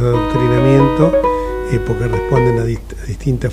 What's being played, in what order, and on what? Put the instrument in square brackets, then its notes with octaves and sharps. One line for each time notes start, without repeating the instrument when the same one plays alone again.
[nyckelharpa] D#4 [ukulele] B4
[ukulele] B4
C#5
B4
C#5
C#5
B4
[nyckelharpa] F#4
[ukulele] A#4
A#4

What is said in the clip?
de adoctrinamiento eh, porque responden a, distintas